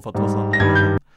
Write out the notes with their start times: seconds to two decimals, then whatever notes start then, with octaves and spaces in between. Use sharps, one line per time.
0.15 G#2 G3
0.53 A#6
0.60 G2 D#3 G3 G#6
0.75 G6